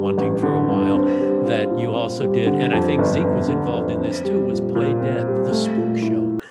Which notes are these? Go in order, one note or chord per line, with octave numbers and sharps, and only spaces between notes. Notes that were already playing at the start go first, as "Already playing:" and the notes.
Already playing: G2 D3 G3
A1
D3
G2
C4
G3
F4
A#2
C4
G3
D3
F2
G1
G1
D3
F2
C4
G3
A#2
A#2
C4
G3
A3
A#2
E4